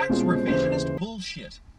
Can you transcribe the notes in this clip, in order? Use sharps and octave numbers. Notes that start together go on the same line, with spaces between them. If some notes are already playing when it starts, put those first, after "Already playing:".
Already playing: C5
C2 B2 G#3 C#4 F4
D#2 C#3 E3 C5